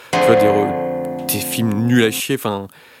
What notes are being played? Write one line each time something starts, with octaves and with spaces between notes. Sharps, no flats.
F2 D3 A3 G#4 C5